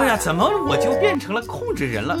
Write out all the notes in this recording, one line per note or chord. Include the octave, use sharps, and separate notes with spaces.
B4
G4 F5
G4 A5 C#6
A#4 C#5 D5 F#5 G#5
F#3 C#5 D#5
F#5 C6 C#6